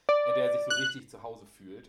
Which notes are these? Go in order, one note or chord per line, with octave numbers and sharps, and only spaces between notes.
D5
F#6